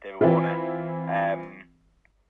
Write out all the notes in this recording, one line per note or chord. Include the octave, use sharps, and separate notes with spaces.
E3 C4 E4 F4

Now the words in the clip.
David Warner. Um,